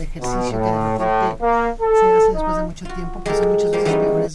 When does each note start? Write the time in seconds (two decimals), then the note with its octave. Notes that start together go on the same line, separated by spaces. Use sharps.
0.20 B2
0.51 A2
0.98 A2
1.40 A#3
1.80 A4
2.34 D#4
2.85 F4 F#4
3.26 G#3 G4 A4 A#4
3.73 F3 G3 G#3 A#3
3.85 E3 G3 G#3 B3 C#4 D#4